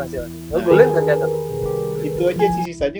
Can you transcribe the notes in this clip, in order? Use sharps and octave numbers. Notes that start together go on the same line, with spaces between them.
D#3 G4 G#4 A#4 B4
F3 G#5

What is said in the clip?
masih masih. Ngegolin kan dia takut itu aja sih sisanya